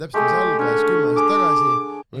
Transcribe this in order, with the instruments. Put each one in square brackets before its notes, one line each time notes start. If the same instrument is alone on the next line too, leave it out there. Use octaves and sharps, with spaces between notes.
[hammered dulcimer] G#3 A3 G#4 [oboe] G4
[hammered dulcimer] D3 [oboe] C#4
[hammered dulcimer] G#4 A5 [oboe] D6